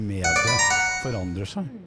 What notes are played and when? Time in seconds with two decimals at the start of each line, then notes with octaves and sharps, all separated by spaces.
0.24 F#5
0.36 D5
0.47 B5
0.59 A#5
0.70 F#5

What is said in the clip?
mediet forandrer seg.